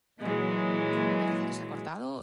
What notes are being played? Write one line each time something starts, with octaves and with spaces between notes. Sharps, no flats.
A#2 E3 F#3 G#3